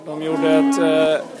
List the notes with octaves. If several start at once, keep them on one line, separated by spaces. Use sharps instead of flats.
C#4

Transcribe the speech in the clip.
De gjorde et, eh,